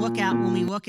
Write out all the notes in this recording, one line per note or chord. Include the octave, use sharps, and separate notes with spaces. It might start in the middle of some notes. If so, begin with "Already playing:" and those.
Already playing: A#2
A#2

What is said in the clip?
look at when we look